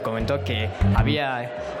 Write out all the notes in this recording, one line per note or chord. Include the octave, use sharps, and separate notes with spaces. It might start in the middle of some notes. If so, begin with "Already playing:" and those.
F#2
G2
A2